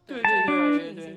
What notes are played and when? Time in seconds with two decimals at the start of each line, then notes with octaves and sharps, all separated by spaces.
0.25 A5
0.48 D4